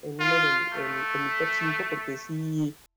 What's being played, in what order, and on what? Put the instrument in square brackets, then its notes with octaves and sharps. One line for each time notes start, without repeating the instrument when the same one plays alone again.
[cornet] F4
A3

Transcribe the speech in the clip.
en uno de en, en mi top 5 porque sí,